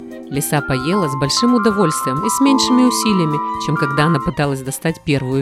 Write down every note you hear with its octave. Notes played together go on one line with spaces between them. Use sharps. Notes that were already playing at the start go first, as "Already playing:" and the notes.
Already playing: B3 E4 G4
F6
C6 E6
A5 C6
C6 E6
D6 F6
D6
C6 E6
C6 E6
B5 D6
A3 E4 A4 A5 C6
B5 D6
C6
B5 D6
E6
B5 D6
B5 D6
B5 D6
D6 F6
C6 E6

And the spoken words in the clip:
Лиса поела с большим удовольствием и с меньшими усилиями, чем когда она пыталась достать первую